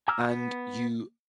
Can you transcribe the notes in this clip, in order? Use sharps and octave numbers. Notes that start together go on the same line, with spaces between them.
G#5 A#5 D6 E6 F6
B3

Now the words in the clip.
and you